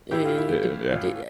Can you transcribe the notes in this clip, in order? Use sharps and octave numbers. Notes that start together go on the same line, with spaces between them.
A2 E3 E4 G4
F4
E4
A2 E3 F4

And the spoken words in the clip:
Øh, Øh, det, ja. det,